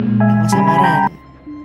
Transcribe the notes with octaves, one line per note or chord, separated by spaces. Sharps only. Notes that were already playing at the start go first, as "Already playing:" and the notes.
Already playing: A#2 G#3
E5 G#5
C#3 G3 G#5 B5
G#5 B5
B5
G5 A#5